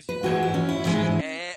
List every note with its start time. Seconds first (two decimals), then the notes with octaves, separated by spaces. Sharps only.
0.09 B4
0.23 G#2 E3 G#3 F#4
0.43 E4
0.54 C#4
0.69 E4
0.85 G#2 E3 G#3